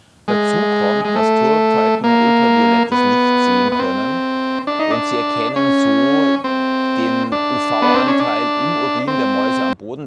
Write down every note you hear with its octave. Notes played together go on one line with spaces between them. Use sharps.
G#3
G#3
A3
A#3
B3
B3
C4
D4
D#4
D4
C#4
C4
D4
B3
C4
C#4
D4
C4